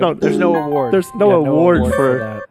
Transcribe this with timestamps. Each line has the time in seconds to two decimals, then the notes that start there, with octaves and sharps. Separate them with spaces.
0.22 G#3 D4 F4 F#4 G#4
0.54 F#5 A#5 C6 G#6
0.72 G5 C6
1.75 E2 G#3 A3
1.90 C5 C#5 C#6 D6 G6 A6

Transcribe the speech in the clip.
don't There's no award. there's no Yeah, award for- that.